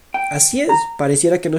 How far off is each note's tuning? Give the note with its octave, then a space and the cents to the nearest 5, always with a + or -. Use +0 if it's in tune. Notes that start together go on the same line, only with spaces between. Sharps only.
G5 -5
A#5 -15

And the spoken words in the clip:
Así es, pareciera que no